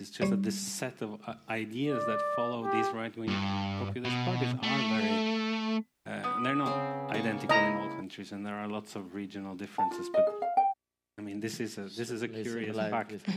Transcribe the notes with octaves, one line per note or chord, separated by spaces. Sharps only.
G3 C#5
D5
G4
G2
B2
A3
B3 B4
C#3 C4
A#3 C#6
E4 D#5 A#5
A5
F4
D#5
G#4
F5
G5